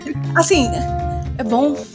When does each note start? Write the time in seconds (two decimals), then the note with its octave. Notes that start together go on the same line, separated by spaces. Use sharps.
0.15 C#3
0.53 D#1 C#2 F4
1.44 F2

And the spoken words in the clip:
assim, é bom